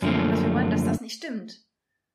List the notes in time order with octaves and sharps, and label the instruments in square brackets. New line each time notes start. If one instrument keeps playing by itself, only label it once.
[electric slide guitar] F#2 D3 F3 A3 A#3